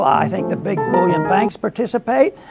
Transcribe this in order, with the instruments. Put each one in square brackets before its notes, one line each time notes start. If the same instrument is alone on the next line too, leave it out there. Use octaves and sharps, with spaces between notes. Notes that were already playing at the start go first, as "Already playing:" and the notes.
Already playing: [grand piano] G4
A2
F3 A3 C#4
D#3
A4 A5
G3 B3
A#4 A#5
D#3 A#4 A#5
G#4 G#5
G3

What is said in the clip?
I think the big bullion banks participate.